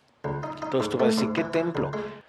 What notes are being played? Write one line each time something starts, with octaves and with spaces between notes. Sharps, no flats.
C#2
D#4
D#4
G#2
A3
G#2
E3
E3
C#2
G#3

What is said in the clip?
Entonces tú vas a decir, ¿qué templo?